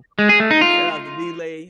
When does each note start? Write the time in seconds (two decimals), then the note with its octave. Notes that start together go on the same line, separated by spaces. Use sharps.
0.19 G#3
0.29 G#4
0.40 A3
0.51 D#4
0.61 F4